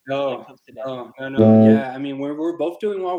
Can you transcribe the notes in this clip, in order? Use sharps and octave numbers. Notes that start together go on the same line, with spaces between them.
A2